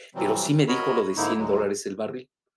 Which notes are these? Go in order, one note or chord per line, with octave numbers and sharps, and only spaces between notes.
C3 E3 F#3 G3 C4
F#4 A#4 C#5 D#5 B5
G#2 D3 A#3 D#4 E4
D2 F#3 G#3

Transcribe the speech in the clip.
pero sí me dijo lo de 100 dólares el barril.